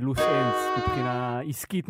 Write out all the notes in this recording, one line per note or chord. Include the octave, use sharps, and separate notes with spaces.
D#4 F#4 G#4 A#4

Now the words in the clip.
loose ends מבחינה עסקית